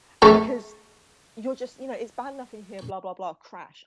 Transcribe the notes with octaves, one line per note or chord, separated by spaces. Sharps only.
A3 A#5